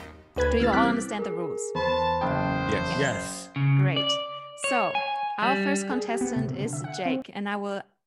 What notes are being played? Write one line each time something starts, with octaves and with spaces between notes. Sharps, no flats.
D2 B4 G#6
A1 E6 F6 A6
C2 D6 F#6 B6
G#4 A#4
E2 C5 A5 B5 C6
F#1 C5 G5 D#6 F#6
C#3
D5
C#5
G#5
G3
G#4
G4
B3
C3
C3
D3
E5
F#5
C4